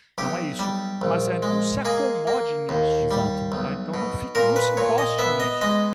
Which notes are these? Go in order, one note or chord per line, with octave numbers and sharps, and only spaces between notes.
B1 G4
G3
A#1
G#3
A#3 G#4
A#3
D#2
G3
B1
B2
A#2 A#4
B4
A#2 C#5
D#5
B3 E5
D#5
G#3 D#5